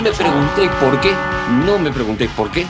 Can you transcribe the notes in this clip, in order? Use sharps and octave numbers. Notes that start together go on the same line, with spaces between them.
F#3 D4 B4 G5 A#5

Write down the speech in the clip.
me preguntéis por qué, no me preguntéis por qué.